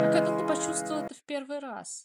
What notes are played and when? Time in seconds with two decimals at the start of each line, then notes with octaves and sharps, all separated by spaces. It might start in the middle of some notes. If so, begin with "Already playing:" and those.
Already playing: C#3 E3 G#3 D#5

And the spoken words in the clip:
А когда ты почувствовал это в первый раз?